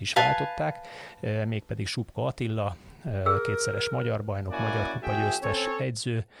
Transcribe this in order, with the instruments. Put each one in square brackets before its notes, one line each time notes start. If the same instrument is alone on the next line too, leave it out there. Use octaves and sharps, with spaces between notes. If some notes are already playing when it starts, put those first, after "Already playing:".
[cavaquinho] B4 F5 G#5 A5
[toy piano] G#4 E6 [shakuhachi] A#4
[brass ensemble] A#3 C#4 E4 F#4 D5 G#5
C2 F#4 G#4 E5 G5
C4 C#4 A4 C#5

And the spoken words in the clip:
is váltották, e, mégpedig Subka Attila, e, kétszeres magyar bajnok, magyar kupa győztes edző.